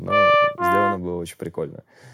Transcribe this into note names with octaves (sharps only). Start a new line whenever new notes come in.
D5
F4